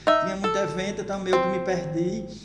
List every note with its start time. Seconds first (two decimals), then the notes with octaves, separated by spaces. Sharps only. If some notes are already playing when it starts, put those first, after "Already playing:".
0.07 D#4 E5
0.44 A4
1.33 C4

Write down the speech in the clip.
Tinha muito evento, então meio que me perdi.